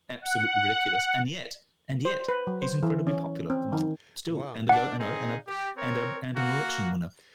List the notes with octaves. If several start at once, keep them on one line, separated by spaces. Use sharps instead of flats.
F#5
C5
B4
F#3
C5
E3
C#4
C4
D#3
D4 F#5
C4 D#4 G#4
G4
C4 A#4 C#5
A#3 F#4 F#5